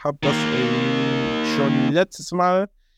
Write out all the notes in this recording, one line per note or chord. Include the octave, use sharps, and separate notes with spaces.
D#3 A#3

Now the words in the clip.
habe das äh, schon letztes Mal